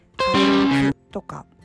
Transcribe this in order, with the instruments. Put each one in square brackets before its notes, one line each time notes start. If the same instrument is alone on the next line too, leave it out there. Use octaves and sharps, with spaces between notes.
[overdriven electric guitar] C5
[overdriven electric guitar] G3 [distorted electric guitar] C#4 C6
[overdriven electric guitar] C#3